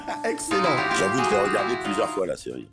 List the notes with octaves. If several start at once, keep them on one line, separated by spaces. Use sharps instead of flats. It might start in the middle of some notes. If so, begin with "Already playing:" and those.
Already playing: D4
D#4 F4
E4 F#4
F4 G4
F4 G4
F#4 G#4
F#4 G#4
F4 G4
E4 F#4
D#4 F4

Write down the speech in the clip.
Excellent. J'avoue que j'ai regardé plusieurs fois la série.